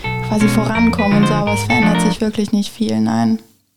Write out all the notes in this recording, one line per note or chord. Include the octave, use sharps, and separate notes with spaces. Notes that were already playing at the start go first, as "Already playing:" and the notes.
B1 A4
B2 G#3 C#4
F2 A#4
B4
D3 F3 G#3
C5
G#2 A#4
A4
F3 A3 D4
A#4